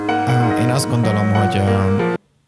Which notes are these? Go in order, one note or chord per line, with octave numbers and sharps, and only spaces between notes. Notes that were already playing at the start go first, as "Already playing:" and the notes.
Already playing: G#2
A#3 F#5
F#5
G#2
D#5
G#2
F#3
A#2 F#5
A#3
F3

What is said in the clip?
uh, én azt gondolom, hogy uh,